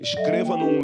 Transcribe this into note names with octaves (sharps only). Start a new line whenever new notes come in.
D5
F#3 A4 D#5 E5
A#3
G5
C#4 D4 G4 A4 B4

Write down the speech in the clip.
escreva num